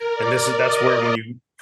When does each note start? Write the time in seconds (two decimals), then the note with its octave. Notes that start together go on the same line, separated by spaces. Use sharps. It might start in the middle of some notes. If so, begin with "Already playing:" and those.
Already playing: A#4
0.12 D5
0.60 D#5